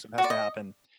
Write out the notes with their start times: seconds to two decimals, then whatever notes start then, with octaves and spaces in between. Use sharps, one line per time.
0.18 F#4
0.24 D5
0.30 D#5